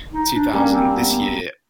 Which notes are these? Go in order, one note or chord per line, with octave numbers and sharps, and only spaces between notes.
D#4
D4
G3 A#3 C#4 D4
C4
B3